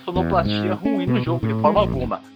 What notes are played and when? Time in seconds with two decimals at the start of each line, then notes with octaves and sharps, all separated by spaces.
0.16 E2
0.33 C2
0.45 G#2
0.85 C#4
1.07 B2
1.27 B2
1.43 A2
1.64 G#3
1.76 A#1
1.92 F1